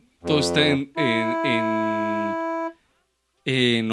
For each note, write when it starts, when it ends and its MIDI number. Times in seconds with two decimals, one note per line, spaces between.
0.23 0.74 41
0.96 2.67 64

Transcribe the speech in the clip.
todo está en, en, en,